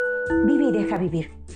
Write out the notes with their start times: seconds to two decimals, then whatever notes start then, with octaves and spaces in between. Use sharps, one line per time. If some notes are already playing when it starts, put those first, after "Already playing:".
Already playing: B4 F#6
0.30 E4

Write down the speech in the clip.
Vive y deja vivir.